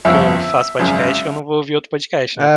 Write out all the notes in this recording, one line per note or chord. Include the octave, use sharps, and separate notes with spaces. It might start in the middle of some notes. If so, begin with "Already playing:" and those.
G1 F2 C#3 E5
G#1 F#2 C#3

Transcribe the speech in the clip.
Porque eu faço podcast que eu não vou ouvir outro podcast, né?